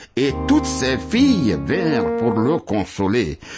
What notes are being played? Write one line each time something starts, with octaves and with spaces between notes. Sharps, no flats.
D#2 C4
F2 C#4
A#3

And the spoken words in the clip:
et toutes ses filles vinrent pour le consoler,